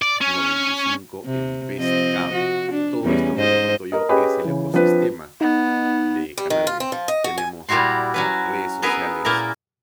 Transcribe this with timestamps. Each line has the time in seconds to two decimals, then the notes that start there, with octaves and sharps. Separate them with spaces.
0.02 D5
0.22 C#4
1.26 C3
1.78 F3 C4 D#5
2.33 F#4
2.72 D4
3.03 E2 G3 C#4
3.37 G#2 C5 D#5
3.92 A#4 D#5
4.09 C#4 G4 G#4 B4 D#5 B5
4.45 C#3 E3
4.74 F3 C4 D4 F4 B4
5.41 B3 D#4
6.37 G3
6.50 D#3
6.67 F4
6.80 C4
6.92 F3
7.08 D#5
7.24 F#4
7.38 G#5
7.69 A#2 G3 E4 F#4 C6
8.14 F#3 C#4 B4
8.82 B3 G#4 A#4 B4 E5
9.25 A#2 A#3 E4 A#4